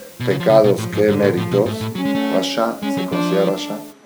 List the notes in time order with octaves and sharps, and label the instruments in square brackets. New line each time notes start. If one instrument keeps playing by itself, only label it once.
[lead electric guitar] B2 [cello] F#3
[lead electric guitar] C#3
F3
C#3
B2
[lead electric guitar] A2 [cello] F3
[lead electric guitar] G#2
[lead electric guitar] G#2 [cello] D3
[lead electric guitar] A2
[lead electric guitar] A2 [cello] F3
[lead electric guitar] B2
[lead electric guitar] G#2 [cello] A3
[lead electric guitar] A2
[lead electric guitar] F#3 [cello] C#4
[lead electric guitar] G#3
A3
[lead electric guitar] G#3 [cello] C#4
[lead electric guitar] F#3
[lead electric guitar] F3 [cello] D4
[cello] D4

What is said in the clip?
pecados que méritos, Rasha, se considera Rasha.